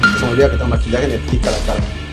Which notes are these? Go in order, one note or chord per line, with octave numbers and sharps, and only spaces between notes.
F6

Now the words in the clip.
Se me olvida que tengo maquillaje me pica la cara.